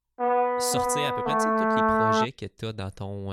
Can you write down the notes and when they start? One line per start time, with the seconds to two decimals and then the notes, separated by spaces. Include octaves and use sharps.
0.20 B3
0.74 B3
1.26 A3